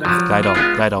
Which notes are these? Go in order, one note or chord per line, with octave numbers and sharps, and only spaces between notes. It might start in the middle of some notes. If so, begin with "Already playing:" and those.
F3 F#3
F4
G#3 B3 F4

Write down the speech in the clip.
Da leider, da, leider.